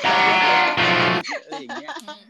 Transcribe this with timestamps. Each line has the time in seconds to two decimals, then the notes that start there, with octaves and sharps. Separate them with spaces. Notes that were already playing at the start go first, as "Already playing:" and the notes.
0.05 A2 G3 F#5 A#5
0.42 D4 F4
0.78 B1 F3 F#3 A3